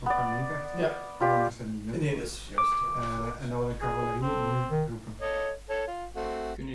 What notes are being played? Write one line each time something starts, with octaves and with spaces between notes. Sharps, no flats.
B3 D5
F4 G4 D5
D6
G#4
C4 A4
D#3
A4 C#5 D#5
A4 C#5
F4
A3 C4 F#4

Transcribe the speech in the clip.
nog kan meevechten, Ja, want anders zijn die nul. nee, dat is juist. Ja. Eh, en dat we de cavalerie nu roepen. Kunnen